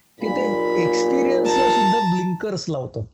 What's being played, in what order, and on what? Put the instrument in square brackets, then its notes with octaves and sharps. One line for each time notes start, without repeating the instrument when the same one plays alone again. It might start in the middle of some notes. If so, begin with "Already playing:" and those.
[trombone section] B1 G2 A#2 [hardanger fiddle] B5
[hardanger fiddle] A5 A#5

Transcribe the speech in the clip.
की ते एक्सपिरियन्सला सुद्धा ब्लिंकर्स लावतं.